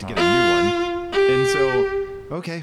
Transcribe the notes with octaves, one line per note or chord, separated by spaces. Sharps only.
F4
G4